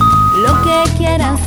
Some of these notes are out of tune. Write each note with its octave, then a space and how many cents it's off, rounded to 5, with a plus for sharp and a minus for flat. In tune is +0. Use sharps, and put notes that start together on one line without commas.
D#6 +10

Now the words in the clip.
lo que quieras.